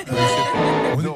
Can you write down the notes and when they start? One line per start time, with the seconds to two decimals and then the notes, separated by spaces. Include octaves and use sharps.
0.14 B4 D#5 F5 B5 F#6
0.53 A1 B2 D#3 D4 D#4